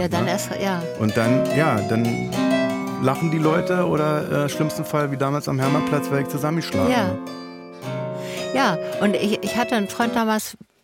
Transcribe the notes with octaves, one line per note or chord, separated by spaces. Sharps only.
B2 F#3 A#3 D#4 E4
F#4
F#4
B4
C#5
D5
D3 F#3 A3 C4 D#5
D#5
E5
F5
F#5
A#2 G3 C4 D#5
E5
F#5
G5
F#5
D3 F#3 A#3 D#4 C#5
C5
F3 A#3 D#4
F3 A3 C4 B4
A2 F3 A3 C4 C#5
D5
C3 D#3 F#3 A3 C#4
D#5
A2 F#3 A#3
E5
A#2 G3 B3